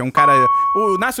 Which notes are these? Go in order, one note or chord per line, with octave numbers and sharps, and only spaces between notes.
C#6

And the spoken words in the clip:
é um cara. O Nasce